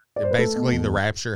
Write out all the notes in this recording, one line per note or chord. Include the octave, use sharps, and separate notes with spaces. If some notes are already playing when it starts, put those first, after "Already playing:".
D5
C5
B4
A3 A4
B2
E1